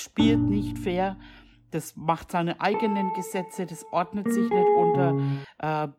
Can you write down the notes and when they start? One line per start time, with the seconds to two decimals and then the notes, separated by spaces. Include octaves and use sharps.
0.19 F#1 A#2 D4
2.74 A4
4.26 A#3
4.51 G#4
4.94 C#3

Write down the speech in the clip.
spielt nicht fair. Das macht seine eigenen Gesetze, das ordnet sich nicht unter, äh,